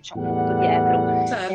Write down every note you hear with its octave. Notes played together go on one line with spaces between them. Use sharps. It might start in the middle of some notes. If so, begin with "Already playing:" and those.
E2 A2 G3 F#5